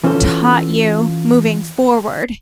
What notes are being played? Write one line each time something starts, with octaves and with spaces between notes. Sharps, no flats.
E3 C#4 F4 F#4 A4 C5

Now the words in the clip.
taught you moving forward?